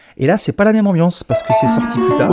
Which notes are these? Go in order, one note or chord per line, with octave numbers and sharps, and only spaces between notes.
E5
A5
A#3
A#3
F#4
D4